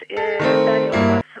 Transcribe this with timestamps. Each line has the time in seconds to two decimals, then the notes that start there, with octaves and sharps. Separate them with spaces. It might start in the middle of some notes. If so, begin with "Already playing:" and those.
0.17 A4
0.39 D#3 A3 C4
0.92 G2 A#3 E4